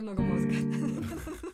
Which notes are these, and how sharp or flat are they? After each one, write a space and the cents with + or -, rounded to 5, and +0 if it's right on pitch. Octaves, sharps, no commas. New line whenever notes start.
D3 +0 G3 +0 A#3 -25